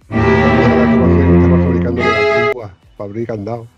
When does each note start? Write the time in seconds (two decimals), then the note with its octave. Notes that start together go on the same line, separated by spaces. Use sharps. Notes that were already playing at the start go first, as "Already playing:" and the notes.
0.12 D#2 A2 A#3 E4 G4
0.93 F2
2.00 G#4 E5